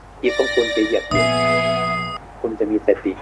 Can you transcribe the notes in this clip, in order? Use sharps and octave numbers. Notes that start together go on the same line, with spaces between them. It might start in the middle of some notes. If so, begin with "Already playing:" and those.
D5 A#6
A#2 F3 B3 G#4 E5 D#6 C7